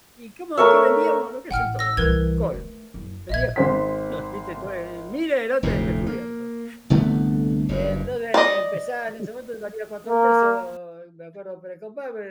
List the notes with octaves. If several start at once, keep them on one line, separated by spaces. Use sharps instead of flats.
A3 A#4 C#5 E5
A1 F#5 G5 F6
E6 A#6
C2 E3 A#4 B4 G#6
A3
F#1
A#1 D#5 E5 G#6
G#1 C5 B6
F1 D2 A2
A#3
C2 D3 A3 B3
F#1 G2
D5 D#5
A#3